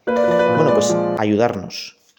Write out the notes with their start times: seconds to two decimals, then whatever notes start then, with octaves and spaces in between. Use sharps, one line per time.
0.07 A#3 B4
0.16 D5
0.24 B4
0.28 F3 D5
0.39 B4
0.46 A#2 D5
0.55 B4
0.68 G#3 D5
0.89 F3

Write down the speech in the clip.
Bueno, pues ayudarnos,